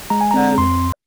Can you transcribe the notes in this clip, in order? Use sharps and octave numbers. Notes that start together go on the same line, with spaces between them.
G#3 A#5
G#5
C4 A#5
F2 C6